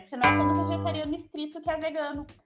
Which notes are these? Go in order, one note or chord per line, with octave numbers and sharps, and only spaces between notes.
G2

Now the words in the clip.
Porque não é todo vegetariano estrito que é vegano.